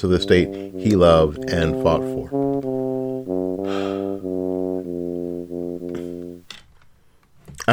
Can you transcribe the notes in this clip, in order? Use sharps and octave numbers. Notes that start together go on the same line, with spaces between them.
G2
F#2
C3
C#3
C3
F#2
G2
F#2
F2
F2
F2